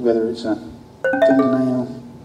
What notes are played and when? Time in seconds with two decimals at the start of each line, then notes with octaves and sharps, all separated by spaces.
1.04 C5
1.13 C#4
1.22 E5
1.30 C#4
1.39 G#4